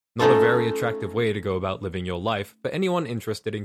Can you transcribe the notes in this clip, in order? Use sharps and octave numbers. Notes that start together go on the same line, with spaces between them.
A3 C#4 D#4 F4 A4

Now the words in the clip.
Not a very attractive way to go about living your life for anyone interested in